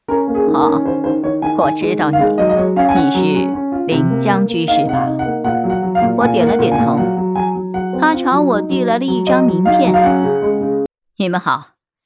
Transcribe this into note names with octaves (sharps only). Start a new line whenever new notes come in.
C#4 A#4
A#3
G#4
D#3
A#4
C#4
D#3 C5
D#3 C5
D#3 C#5
D#3 G#5
D#3 G#5
G#3
D#3
F5
G#3
F#3 D#5
D#5
F#3 C#5
C#4 F5
G#5
C#4 F#5
F#3
C#4
C#4
F4
C3
A#3
A#3
A#3
D#4 F5
C3 F#5
F5
D#4
F#5
A#3
A#2 F#5
F#3
F#5
F#3
F5
A#2
A#2 G#5
A#3
F#5
A#2
G#5
A#2
F#3 F#5
F#3
F#3 G#5
F#3
F#3 F#5
C4
F4
F#3
D#4
F#3
F#3
F#3
F#3 D#5
F#3
D#4 F5
F#3
F5
C#4 F#5
C#3
G#3
C#3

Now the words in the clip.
好，我知道你，你是临江居士吧？我点了点头。他朝我递来了一张名片。你们好，